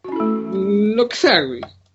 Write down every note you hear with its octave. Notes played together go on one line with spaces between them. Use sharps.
A3 C#4 E4 F#4 A4